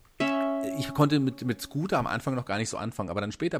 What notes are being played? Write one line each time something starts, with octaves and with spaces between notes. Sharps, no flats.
C#4 E5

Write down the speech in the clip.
ich konnte mit, mit Scooter am Anfang noch gar nicht so anfangen, aber dann später